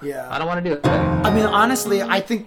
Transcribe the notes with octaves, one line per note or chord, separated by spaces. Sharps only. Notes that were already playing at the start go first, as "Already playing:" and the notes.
F1 D#2 F3 D#4 F5
F#2 D#5
G#4
A#3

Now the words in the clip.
Yeah. I don't want to do that again. I mean, honestly, I think